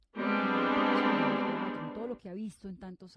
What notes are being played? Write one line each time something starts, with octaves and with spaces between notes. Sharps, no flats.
G3 G#3 B3 C4 D4